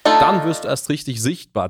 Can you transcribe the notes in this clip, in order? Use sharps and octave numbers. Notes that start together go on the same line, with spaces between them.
A3 D4 D#4 F4 A4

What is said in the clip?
dann wirst du erst richtig sichtbar.